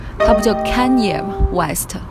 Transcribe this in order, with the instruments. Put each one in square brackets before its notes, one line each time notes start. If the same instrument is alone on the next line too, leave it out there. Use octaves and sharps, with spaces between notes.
[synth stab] A3 D#5 [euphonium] G4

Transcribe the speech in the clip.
他不叫 Kanye West，